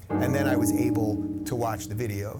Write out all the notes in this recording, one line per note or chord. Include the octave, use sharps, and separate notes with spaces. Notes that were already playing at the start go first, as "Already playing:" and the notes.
G2 F#3 G#3 A3 D4 D#4